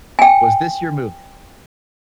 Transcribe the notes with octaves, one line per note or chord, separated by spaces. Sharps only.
G5 G#5